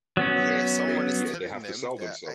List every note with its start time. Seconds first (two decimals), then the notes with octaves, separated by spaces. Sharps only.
0.17 F#3 B3 C#4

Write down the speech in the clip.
yeah, someone is yeah, they telling have to them sell that themselves.